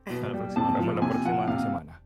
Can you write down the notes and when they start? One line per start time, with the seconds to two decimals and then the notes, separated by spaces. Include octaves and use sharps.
0.10 B2
0.33 G3
0.56 C3 A5
0.80 F3
1.02 C3 G#5
1.25 F3 F#5
1.47 C3 F5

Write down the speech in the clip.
Hasta la próxima. Nos vemos la próxima semana.